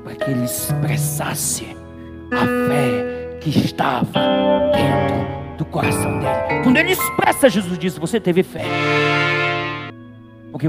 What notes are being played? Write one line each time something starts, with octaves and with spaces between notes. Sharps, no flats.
D#5
D3
B3
G3 C4 D4 D5
G2 C#3 C#4 A#4
A1 G2 A4 A6 D7 D#7
C5 D5 E5 G#5 A5
D3 A#4 A#5 B6 C#7 D#7
C6 E6 C7
D3 F3 F4 A4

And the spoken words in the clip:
para que ele expressasse a fé que estava dentro do coração dele. Quando ele expressa, Jesus disse: Você teve fé. Porque